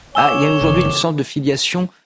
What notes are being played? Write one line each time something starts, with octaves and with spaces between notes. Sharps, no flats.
C#5 G#5 D6 E6 E7 G7
G1 C#3 E3